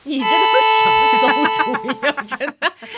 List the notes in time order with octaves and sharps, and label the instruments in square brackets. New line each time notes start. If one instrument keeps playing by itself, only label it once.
[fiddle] A4 B5